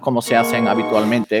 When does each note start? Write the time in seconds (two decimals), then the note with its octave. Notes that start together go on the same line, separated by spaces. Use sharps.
0.26 B2 G#3 A#3 C#6
0.75 D#4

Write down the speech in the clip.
como se hacen habitualmente,